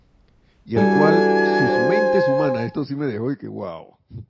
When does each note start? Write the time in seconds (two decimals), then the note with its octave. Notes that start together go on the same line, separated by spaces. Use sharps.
0.76 E3 G3 D4 F#4 A4 G#5
1.70 C5